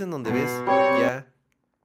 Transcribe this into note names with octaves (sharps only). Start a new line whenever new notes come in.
B2
G3 C4 C#5